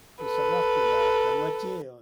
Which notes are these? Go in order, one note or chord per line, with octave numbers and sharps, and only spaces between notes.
A4 B4